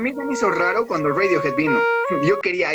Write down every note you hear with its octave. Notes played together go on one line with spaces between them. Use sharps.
A#4
C#5
A#4
C#5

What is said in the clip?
mí se me hizo raro cuando Radiohead vino. Yo quería